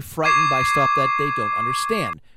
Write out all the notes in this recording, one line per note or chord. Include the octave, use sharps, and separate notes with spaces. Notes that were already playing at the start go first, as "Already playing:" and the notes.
C#6 D6 G#6 C7 E7